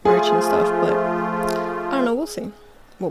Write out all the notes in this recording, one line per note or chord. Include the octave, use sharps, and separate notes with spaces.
F3 A3 F4 G#4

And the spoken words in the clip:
merch and stuff, but I don't know, we'll see what